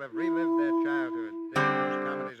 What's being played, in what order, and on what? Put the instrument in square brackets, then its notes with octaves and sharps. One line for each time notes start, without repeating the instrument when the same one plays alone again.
[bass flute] E4
[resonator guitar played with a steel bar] D3 G3 C4